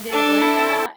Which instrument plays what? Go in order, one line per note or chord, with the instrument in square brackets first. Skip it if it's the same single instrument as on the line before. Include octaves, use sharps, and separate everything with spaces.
[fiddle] D4 [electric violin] A4
[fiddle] E4